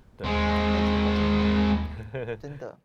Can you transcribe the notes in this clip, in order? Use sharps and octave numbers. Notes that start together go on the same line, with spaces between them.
D#2 G#3 C4